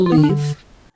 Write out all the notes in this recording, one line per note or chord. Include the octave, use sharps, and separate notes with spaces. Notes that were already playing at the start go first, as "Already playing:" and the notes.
F4
B3
D#3
D4
D3